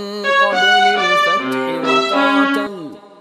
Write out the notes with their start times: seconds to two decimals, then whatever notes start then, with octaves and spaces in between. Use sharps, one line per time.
0.24 C#5
0.53 F#5
0.97 D5
1.40 C3
1.85 E5
2.16 C#4